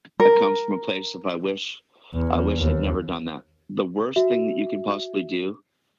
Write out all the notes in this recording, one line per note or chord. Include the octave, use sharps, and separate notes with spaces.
A#4
E2
D#2
F#4 E5